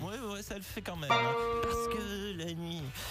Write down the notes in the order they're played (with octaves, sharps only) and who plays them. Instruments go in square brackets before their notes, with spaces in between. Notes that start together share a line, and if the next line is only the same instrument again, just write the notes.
[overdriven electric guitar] A#3 [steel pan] F5 A#5 D6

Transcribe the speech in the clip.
Ouais, ouais, ça le fait quand même. hein. Parce que la nuit.